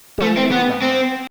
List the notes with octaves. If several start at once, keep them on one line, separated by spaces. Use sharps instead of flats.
A3
C4
B3
C4